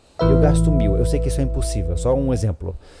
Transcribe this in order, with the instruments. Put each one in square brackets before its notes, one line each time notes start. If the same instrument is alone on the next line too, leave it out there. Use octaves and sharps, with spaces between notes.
[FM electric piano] A1 E3 B4 E5